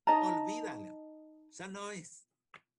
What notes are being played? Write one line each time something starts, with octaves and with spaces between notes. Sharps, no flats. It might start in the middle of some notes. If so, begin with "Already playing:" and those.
D#4 D#5 A5 A#5